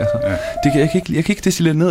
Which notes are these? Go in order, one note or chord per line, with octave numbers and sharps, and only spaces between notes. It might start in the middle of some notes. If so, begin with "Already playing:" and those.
Already playing: D5
D#5
E5
F5
E5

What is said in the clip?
Altså, Ja. det kan, jeg, kan ikke, jeg kan ikke destillere ned.